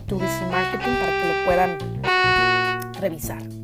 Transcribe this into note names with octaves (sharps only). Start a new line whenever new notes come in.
E4
F#4
G4
F#4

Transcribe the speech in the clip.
Tourism Marketing, para que lo puedan revisar,